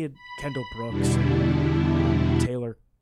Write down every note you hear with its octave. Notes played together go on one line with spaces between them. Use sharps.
B5
E2 B2 D3 G3 D4 E4